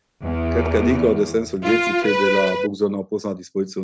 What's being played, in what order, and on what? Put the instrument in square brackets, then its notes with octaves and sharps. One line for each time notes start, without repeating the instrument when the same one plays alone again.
[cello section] E2
F4
B4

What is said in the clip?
Cred că, dincolo de sensul vieții, cei de la Bookzone au pus la dispoziție o